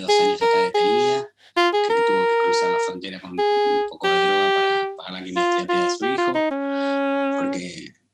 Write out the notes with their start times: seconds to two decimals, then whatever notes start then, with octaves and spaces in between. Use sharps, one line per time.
0.09 G#4
0.42 A#4
0.75 G#4
1.57 F4
1.74 G#4
1.90 A#4
3.38 G#4
4.04 G4
5.36 F4
5.69 F4
6.02 G4
6.18 F4
6.35 D#4
6.51 C#4